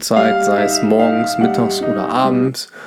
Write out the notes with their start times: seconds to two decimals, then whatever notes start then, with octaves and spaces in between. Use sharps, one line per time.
0.16 G3 F5
0.58 D#4 E5
0.99 D#4 F5
1.41 G3 F#5
1.83 D#4
2.24 G3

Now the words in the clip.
Zeit, sei es morgens, mittags oder abends,